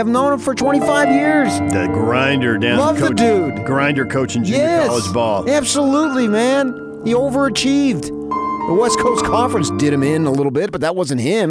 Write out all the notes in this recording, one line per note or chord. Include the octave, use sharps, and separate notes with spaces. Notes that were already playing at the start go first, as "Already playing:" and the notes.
Already playing: G2 D3 F3
F3
D3 G5
E5
D3 F5
G5
G2 F5
A#3
G2
G2
E3 F5
A#3
G2
E3
G2 D6
A#3
C4 E6
F6
D3
A3
D2
D3
A3
A3 C6
A#5
A3
C6
G2 D6
F4
E3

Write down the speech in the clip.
I've known him for 25 years. The grinder down. Love the coaching- dude. Grinder coaching junior yes. college ball. Absolutely, man. He overachieved. The West Coast Conference did him in a little bit, but that wasn't him.